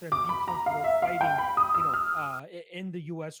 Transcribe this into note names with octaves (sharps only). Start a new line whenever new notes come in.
D6
B5
A#5
F5
E5
F5
G5
B5
D#6
E6
F6